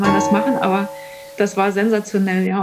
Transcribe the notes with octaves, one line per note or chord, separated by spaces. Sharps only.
D#3 C#5 A5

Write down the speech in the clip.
man das machen, aber das war sensationell, ja.